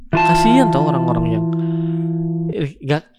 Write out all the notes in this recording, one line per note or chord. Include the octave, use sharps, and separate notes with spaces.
E3 F4 A5